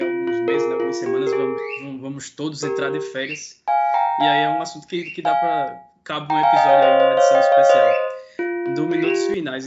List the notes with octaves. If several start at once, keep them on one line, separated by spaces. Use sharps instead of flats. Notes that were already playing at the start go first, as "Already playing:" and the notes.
F4
F4
A#4
G#4
F4
G4
A#4
G#4
G4 A#4
F5 G#5
G5 A#5
F5 G#5
F5 G#5
G5 A#5
F5 G#5
D#5 G5
C#5 F5
C5 D#5
C5 D#5
C#5 F5
D#5 G5
C#5 F5
C5 D#5
F4
F4
F4
G4
F4